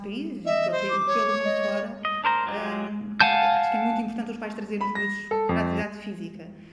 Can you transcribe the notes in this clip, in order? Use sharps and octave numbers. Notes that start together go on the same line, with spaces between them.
D#5 E5
C5
D6
C#5
D#5
D#5
D4 A#4 C5 A#5
F#3 G#3 F4 G4
F5 F#5 G#5 A5 G6
B5
A#6
A4
F2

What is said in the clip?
país e pelo, pelo mundo fora, uh, que acho que é muito importante os pais trazerem os miúdos para a atividade física